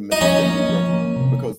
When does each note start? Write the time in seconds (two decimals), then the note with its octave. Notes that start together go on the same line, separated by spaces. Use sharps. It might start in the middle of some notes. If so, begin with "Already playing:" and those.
0.12 D#4
0.21 F3 C#4
0.45 A#3
0.69 F3
0.93 A#3
1.16 C3